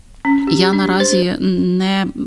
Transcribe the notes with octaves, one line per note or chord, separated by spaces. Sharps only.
C#4
G4
D4
C5